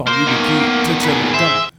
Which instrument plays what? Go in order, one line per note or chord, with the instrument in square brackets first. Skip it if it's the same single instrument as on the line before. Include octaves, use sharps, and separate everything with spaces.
[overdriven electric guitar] A#3 [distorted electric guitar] C5
[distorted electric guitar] B2 D#3
[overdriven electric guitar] G#4 B4
[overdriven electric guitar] G#4 C5 [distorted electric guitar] E5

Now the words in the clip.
en lui depuis très très longtemps.